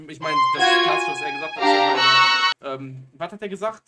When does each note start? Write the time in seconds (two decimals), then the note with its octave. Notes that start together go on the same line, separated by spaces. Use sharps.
0.21 C6
0.57 F4 F#4 G#6
0.90 G#5
1.59 D4 G4 F5 A#5
1.97 A#5 C#6 E6 F#6